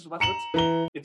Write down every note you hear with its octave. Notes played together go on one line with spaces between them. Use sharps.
A#5 C#7 E7 F#7
E3 A#5 G7